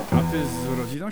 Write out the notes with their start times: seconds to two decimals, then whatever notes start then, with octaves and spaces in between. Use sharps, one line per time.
0.12 E2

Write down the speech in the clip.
A ty z rodziną